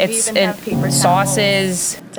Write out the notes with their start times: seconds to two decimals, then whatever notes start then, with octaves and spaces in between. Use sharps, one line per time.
0.71 A#1 C#3